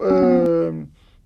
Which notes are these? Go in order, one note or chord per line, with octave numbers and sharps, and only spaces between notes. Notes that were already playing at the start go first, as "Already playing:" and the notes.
C#4
B3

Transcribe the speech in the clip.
Uh,